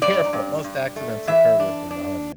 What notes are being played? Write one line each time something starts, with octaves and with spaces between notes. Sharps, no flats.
G2 D5
G2
G2
A3
E3 E5
D4
D4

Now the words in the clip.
careful. Most accidents occur within the home, you